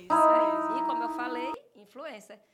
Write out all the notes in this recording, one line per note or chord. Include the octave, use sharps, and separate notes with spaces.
D#4 E4